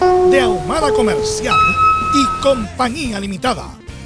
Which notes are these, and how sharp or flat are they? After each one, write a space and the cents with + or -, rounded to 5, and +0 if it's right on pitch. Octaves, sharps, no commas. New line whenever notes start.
F#4 -25
A4 -35
E6 -40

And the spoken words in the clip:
de Ahumada Comercial y Compañía Limitada.